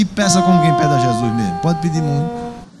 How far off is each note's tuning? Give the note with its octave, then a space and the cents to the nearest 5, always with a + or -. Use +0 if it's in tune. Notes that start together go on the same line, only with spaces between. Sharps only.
F4 +5
G4 +20
A#3 +35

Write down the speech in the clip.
e peça como quem pede a Jesus mesmo. Pode pedir muito.